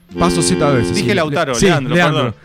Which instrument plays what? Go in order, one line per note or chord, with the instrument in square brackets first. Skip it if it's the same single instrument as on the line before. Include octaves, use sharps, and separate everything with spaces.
[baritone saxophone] F2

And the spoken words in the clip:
Paso ZOS. Dije sí. Lautaro, sí, Leandro, Leandro.